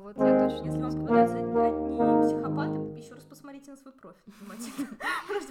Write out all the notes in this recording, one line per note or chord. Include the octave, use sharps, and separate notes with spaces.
D#2 D#3 G#3 C4
D#2 D#3
A#1 A#2 F3 A#3
D#2 D#3 A#3
G#1 G#2 D#3 A#3 D#4
G#1 G#2 D#3